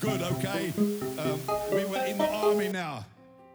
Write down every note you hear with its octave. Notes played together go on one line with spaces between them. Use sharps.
C3 E5
C3
E3
G#3
C3
C3
G#4 D#5
G3
C4
D#4 E5
G#4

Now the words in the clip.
good, okay? Um, we were in the army now.